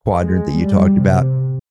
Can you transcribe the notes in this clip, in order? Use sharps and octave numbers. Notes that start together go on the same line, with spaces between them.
G#3
G3
C3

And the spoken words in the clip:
quadrant that you talked about,